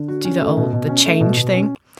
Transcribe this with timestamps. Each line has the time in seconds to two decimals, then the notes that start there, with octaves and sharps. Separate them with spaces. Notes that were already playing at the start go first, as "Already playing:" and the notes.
Already playing: D3
0.08 F#4
0.25 C#4
0.41 A3
0.57 B2
0.73 B2
0.89 C#4
1.05 A3
1.21 B2
1.37 B2
1.54 C#4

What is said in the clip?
do the old the change thing.